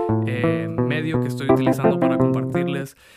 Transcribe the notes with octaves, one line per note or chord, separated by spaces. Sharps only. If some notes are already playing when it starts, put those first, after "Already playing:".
Already playing: F4 A4
A2
E3
B2
B2
C3 E4 G4
C4 E4
F3 A3 C4
C4 E4
C3
F3